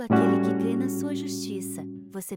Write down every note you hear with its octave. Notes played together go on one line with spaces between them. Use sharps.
A2 G3 C#4 F#4